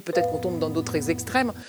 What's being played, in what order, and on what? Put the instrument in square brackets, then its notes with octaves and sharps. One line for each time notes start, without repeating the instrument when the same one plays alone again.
[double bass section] F2 A2 B3 [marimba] B4 F5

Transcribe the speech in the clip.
peut-être qu'on tombe dans d'autres extrêmes,